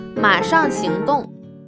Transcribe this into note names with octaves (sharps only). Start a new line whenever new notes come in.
G#3 C4 D#4
F3 A4
G#4
G#3 C4 D#4 G4
G#4
D#3 A#4
A4